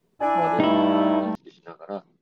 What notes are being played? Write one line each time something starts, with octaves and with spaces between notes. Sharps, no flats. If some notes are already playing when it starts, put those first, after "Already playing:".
D4 E4 D5 G#5
G2 G3 A3 D#4 E4